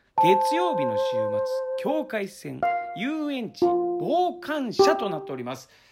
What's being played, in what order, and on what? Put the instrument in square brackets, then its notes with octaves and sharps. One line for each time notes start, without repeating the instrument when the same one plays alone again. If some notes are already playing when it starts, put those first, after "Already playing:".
[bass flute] C5 [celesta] A5
[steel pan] F5
F4
G4